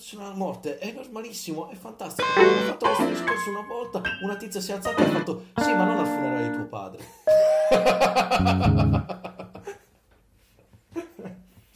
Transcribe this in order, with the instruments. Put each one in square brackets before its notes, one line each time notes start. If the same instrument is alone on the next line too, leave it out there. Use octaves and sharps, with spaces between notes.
[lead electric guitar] B4 C6
[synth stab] G3 A3 F#4
[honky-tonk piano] B4 C#5 G5 A5 B5 C6
F3 A#3 C4 D4 E4
C6 G#6 C#7
G6 E7 F7
D#5
D#3 F3 G#3 C4 D4 B4
[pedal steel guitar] A#3 D4
[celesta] D#5
[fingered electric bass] F#2
D#2 G#2 C#3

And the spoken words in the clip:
sulla morte è normalissimo, è fantastico. Ho fatto questo discorso una volta, una tizia si è alzata e ha fatto, sì, ma non al funerale di tuo padre.